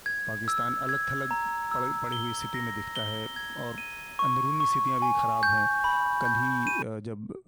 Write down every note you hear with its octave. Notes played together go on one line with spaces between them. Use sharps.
G#6
E6
G#6
A#5
E6
G7
A#6
G7
G#6
D#7
C#6
C#6
G#5
G6
B5
G6
D#7